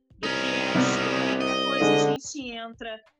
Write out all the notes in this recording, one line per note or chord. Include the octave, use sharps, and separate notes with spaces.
C2 C#4 D#4
C3 G3 B3
D#5
D3 G#3 D#4